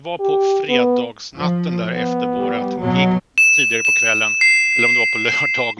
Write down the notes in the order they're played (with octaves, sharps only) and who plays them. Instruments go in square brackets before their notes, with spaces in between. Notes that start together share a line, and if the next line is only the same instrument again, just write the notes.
[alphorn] G4
B3
[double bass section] F3
[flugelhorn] B3
[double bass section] G3
B2 F#3
[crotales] E7
E7
C7